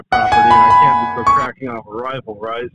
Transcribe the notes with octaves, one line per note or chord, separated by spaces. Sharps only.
F#5
G#5
B5
B5
C#6